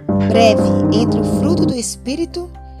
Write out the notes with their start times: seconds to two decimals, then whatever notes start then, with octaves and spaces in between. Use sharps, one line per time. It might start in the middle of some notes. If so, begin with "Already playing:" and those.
0.09 G2
0.34 C4
0.58 G2
0.83 D#3
1.07 G#3
1.33 G2
1.57 D#3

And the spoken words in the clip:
breve entre o fruto do Espírito